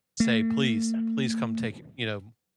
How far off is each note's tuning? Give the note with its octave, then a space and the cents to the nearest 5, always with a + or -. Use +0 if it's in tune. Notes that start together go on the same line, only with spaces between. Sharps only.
A3 +45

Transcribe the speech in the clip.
Say, please, please come take you know